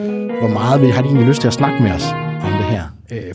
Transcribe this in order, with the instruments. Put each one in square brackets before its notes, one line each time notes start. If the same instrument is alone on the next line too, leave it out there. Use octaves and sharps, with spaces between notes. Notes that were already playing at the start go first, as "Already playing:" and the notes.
Already playing: [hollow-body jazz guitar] G#3
B3
[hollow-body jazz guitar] A#3 [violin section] B4
[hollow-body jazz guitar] B2
[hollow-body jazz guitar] C#4 [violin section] B4
[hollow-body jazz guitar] B2
[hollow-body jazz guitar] A#3 [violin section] A#4
[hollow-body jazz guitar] B2
[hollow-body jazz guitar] C#4 [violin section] G#4
[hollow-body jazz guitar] B2
[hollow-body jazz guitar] D#3 [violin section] F4
[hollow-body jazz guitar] D#2
[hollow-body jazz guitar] F#3 [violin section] D#4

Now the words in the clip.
hvor meget har de egentlig lyst til at snakke med os om det her, øh,